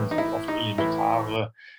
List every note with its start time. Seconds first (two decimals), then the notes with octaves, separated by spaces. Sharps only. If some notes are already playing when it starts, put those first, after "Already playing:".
Already playing: A2 E3
0.11 D#4
0.18 E4
0.48 D#4
0.78 A2 E3 E4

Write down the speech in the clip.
Das sind oft elementare